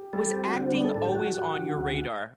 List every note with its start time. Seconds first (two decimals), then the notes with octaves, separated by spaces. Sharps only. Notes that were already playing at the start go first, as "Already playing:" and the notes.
Already playing: G4
0.13 G3 A4
0.33 C4 G4
0.47 F#4
0.54 D3
0.61 C4
0.74 G3 D4
0.84 A4
0.94 A2 A4
1.05 G4
1.15 F#3 F#4
1.35 G4
1.56 D3
1.76 D2